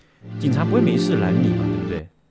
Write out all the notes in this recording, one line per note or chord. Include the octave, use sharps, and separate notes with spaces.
A2 F3 D4 G4
G3 D4 A4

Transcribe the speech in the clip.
警察不会没事拦你吧？对不对